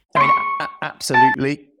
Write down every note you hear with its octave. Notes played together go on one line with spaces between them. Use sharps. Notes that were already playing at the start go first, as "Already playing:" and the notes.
C6
C#6
A5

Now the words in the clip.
I mean, a- absolutely.